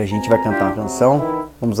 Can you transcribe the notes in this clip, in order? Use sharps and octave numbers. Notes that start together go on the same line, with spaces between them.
B2 C4 G#5 A#5
D4 E4 F4 G4
C3 F#3
D#3 E3 E4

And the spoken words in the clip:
a gente vai cantar uma canção Vamos